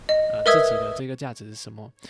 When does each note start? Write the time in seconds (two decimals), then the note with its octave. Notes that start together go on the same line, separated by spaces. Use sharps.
0.09 D#5
0.46 A#4 B4 E5 D#6 E6 G#6